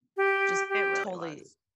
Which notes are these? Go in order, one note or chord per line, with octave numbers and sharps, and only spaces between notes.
G4
G4